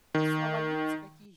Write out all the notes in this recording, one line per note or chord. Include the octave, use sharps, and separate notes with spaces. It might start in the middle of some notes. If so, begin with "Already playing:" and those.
D#3